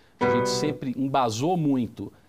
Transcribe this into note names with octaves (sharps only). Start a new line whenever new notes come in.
C2 B2 G3 B3 B4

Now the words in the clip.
a gente sempre embasou muito